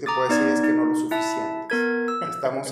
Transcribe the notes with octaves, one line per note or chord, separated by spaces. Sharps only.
A#5 D6 D#6 A6
B3 D#4 D5 G#6
D#4
E4 E5 A5
B3 A#4 G#6
E6